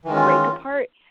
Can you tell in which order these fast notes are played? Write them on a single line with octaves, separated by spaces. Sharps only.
E3 D#3 G#3 C#4 F4